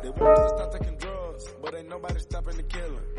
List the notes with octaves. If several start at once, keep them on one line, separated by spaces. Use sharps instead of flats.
A4 D#5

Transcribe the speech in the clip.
They want us to stop taking drugs, but ain't nobody stopping the killing.